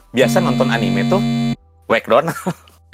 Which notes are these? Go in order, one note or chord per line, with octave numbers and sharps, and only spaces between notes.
C#3 A#3